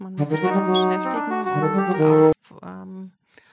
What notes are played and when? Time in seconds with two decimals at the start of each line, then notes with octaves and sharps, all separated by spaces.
0.17 D3
0.30 D#3
0.33 A#4
0.41 F#3
0.44 F#4
0.49 G3 D#4
0.65 F#3
1.05 C4
1.14 D4
1.30 F#4
1.45 F#4
1.54 D3
1.61 D#3 A4
1.73 G3
1.78 G4
1.86 F#3
1.93 D#3 A#4
2.10 A4